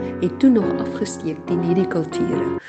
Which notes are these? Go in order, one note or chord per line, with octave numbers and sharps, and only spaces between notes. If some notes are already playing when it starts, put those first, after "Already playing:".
Already playing: F#2 C#3 F#3 B3
F2 C#3 F3 C#4
F2 C#3 F#3 F4
F#4
F#4
F#4
F4
F#2 C#3 F#3 F4